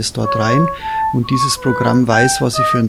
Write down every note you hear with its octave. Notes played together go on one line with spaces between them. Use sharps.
C#5
A5
C#6
B4
G5
D#5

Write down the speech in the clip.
es dort rein und dieses Programm weiß, was ich für einen